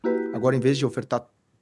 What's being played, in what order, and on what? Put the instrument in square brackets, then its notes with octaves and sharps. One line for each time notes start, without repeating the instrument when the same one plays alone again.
[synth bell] A#3 E4 F#4 G4 B4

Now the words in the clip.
Agora, em vez de ofertar